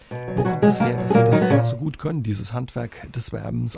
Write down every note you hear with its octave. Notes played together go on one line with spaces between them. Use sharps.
B2
F#3
G#4
B2 F#3 F#4
F#3 G#3 G#4
B2 A#3 A#4
F#3
G#4
A#2 A#3 A#4
D#3 F#3 D#4
B3
A#2 C#3 C#4